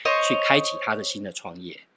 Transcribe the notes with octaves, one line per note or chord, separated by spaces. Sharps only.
C5 C#5 D#5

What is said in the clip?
去开启他的新的创业。